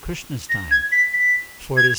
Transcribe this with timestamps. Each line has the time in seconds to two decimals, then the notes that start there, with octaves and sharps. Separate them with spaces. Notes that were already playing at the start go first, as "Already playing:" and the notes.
0.49 A#6
0.71 G#6
0.92 B6
1.13 B6
1.77 G#6